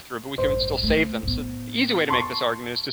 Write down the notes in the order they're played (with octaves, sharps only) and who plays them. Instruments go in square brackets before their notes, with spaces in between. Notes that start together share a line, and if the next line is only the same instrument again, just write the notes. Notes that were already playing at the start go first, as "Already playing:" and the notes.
[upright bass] A1 G2 [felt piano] C5
[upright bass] A3
A2 B3
[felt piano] A5 C6 C#6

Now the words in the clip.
through, but we can still save them. So the easy way to make this argument is to